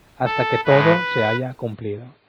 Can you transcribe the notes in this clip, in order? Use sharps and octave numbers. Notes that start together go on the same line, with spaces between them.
A4
A2 G#3 B4